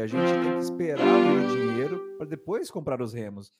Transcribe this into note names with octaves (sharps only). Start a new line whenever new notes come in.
F3 C4
G3 B3 D4 F4
G4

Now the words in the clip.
A gente tem que esperar vir o dinheiro para depois comprar os remos.